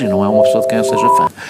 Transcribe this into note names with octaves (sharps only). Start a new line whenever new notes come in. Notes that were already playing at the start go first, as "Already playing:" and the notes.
Already playing: G4 D#5
C5 E5
G4
A#5
B5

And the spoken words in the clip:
e não é uma pessoa de quem eu seja fã.